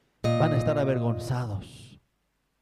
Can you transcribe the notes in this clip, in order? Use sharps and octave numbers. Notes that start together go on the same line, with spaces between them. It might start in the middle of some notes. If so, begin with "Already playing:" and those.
A#2 D#5